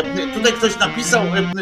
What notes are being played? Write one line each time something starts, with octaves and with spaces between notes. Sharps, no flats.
C#4
C4
A3
A#3
A#3
D#3
F3